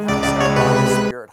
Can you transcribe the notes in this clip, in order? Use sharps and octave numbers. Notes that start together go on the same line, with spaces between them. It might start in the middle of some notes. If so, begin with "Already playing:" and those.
Already playing: G#3
C#2 D5
C#2 D5
G#3 C#5
C3 B4
G#3
G#3